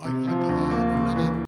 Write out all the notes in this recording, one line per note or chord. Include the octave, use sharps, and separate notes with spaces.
C3
F3
D2
A#3
C#3
E3